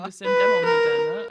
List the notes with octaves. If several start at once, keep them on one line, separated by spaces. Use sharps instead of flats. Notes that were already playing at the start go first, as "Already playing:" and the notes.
B4
A#4